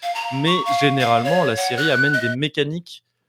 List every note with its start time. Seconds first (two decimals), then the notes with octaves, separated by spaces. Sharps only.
0.03 F5
0.15 A#5
0.46 C#6
0.66 F5
1.00 F5
1.24 C#5
1.57 F#5
1.77 F#6
2.13 D#5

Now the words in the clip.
Mais généralement, la série amène des mécaniques